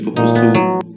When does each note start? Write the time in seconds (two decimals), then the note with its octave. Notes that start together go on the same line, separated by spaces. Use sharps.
0.16 A#2 D#4
0.35 B3
0.54 F#3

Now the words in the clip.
po prostu